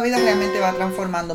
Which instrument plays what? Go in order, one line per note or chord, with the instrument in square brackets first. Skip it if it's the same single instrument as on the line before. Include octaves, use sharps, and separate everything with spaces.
[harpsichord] F#4 [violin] C5